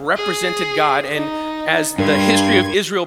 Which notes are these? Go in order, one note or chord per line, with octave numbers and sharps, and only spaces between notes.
G#4
D#4
G2 D4 A#4 C6 G#6